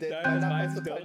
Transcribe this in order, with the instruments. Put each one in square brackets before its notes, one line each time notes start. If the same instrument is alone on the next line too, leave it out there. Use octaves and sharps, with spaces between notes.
[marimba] D#3 C4 G5 F#6 G6